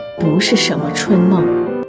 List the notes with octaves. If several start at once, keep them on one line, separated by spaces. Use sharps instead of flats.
A2 F3 G#3
E3 G3 B3 D#4 F#4
D3 F#3 A#3 D#4 F#4
A#2 F#3 A3 C#4
A#2 F3 A#3 D#4 F#4
G3 B3